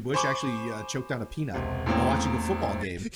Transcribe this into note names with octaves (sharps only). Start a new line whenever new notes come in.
C5 G#5 B5 C#6 D6
E1 C3
E2 A2 A#3 C4 C#4